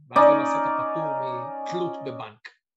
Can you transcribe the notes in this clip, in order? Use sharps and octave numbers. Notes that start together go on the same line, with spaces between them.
C#4 D#4 D5